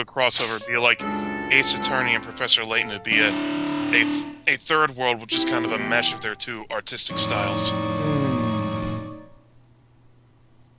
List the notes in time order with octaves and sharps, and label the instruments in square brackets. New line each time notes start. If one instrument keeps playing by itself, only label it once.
[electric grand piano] C#5
[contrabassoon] C#2 [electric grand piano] F#2 G#3 D4 [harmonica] A4
[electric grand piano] G2 C4
A4 F5
[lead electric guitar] D4 E4
[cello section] C4 G4 [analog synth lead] E4
[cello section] B2 E3 [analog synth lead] G4
[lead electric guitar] F2 A2 [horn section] D#4 C#5 D5